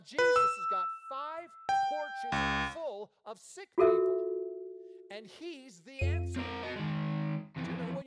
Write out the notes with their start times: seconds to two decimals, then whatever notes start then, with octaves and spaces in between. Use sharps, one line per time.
0.18 B4
0.36 E6
1.69 G5
2.32 C#2
3.78 F4 F#4 A4 A#4 E5
5.99 F2 D#7
6.36 C4 A#4
6.63 F#4 D#5
6.76 D#3 G#3
7.57 F2 E3